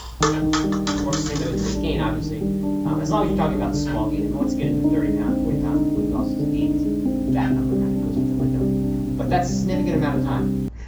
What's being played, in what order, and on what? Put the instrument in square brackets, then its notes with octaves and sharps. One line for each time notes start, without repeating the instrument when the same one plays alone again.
[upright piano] D#3
D#3
G3
D4
D#3
D#3
G3
D4
D#3
D#3
G3
D4
D#3
D#3
G3
D4
D3
D#4
G#3
C4
D3
D#4
G#3
C4
D3
D#4
G#3
C4
D3
D#4
G#3
C4
C3
C3
G3
D4
C3
C3
G3
D4
C3
C3
G3
D4
C3
C3
G3